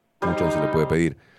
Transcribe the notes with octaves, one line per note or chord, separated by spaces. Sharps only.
G3 D#4 C5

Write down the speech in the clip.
mucho no se le puede pedir.